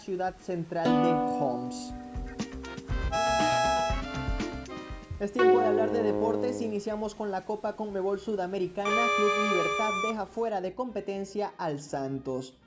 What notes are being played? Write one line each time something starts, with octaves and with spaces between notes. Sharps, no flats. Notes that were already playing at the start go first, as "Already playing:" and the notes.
B3 D4
E5 G#5
G#2 F#4
G#4 D5 D6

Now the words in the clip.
ciudad central de Homs. Es tiempo de hablar de deportes. Iniciamos con la Copa Conmebol Sudamericana. Club Libertad deja fuera de competencia al Santos.